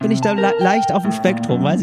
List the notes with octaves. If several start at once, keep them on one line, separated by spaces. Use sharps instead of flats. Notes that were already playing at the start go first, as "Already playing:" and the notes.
C3
A5
A#4
G5
A2
A#2
F#2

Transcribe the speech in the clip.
bin ich da le leicht auf dem Spektrum, weiß